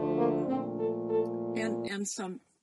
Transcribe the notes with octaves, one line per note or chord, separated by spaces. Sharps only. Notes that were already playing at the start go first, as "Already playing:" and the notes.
Already playing: D2 D3 F3 A3
A#3
A#2 F3 A3 C4
A4
A4